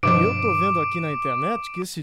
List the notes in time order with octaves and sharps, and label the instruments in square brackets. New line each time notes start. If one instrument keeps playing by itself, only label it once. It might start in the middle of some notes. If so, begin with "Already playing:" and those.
[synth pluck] G2 B2 F3 [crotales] D6 D7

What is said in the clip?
E eu tô vendo aqui na internet que esse